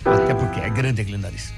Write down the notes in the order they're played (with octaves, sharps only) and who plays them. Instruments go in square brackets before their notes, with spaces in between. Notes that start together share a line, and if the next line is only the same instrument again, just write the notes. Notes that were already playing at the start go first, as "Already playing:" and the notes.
[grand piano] C3 F3 B3 E4 [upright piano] G4 B4